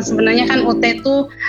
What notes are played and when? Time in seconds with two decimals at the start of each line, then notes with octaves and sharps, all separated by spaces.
0.06 A1